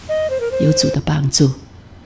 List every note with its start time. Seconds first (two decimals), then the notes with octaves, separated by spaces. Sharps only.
0.09 D#5
0.30 C5
0.40 A#4
0.51 C5